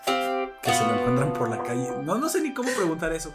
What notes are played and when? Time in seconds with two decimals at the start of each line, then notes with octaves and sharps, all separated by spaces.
0.07 C4 G4 F5
0.65 B3 F4 F#4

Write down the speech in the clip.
Que se lo encuentran por la calle. No, no sé ni cómo preguntar eso.